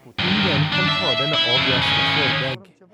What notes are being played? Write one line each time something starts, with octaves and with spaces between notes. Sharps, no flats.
G2 D#3
D4
E5
E4
F2 C#3
D#3 C#4